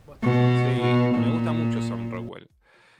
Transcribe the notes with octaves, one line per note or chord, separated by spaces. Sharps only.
B2
B2
A#2